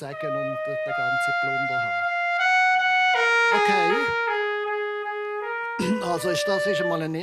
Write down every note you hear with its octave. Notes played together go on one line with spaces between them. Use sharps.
D#5
D#5
F5
F5
F#5
F#5
A#4
G#4
A#4
G#4
G#4
G#4
A#4
B4
D5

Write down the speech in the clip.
Sagen und äh, den ganzen Plunder haben. Okay. Also ist das ist einmal eine